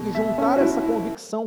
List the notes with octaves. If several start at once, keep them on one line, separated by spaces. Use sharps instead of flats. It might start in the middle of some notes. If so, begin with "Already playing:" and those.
Already playing: B2
E5
C#4
F#4
E4
E4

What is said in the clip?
que juntar essa convicção